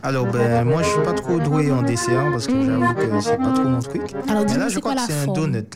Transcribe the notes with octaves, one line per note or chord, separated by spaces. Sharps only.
F2 G3
D#3 G#3
F2 A#3
D#3
F2 G#3
C3 D#3
F2
C3 D#3
D#2 A#3
D#3 C4
D#2 C4
D#3 C#4
D#2 F4
C#3
D#2
C#3
D#2
D#3
D#2 F4
D#3 G3
G2 G#3
D#3 A#3
G2 C4
D#3
F2
C#3
F2 G#3
C#3 G3
C4
F2 C#4
C#3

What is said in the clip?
Alors, ben, moi, je suis pas trop doué en dessert parce que j'avoue que c'est pas trop mon truc. Alors Mais dis-moi là, je c'est crois quoi que c'est un donut.